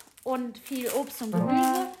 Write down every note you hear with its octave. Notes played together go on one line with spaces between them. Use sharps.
F3
A#2
C4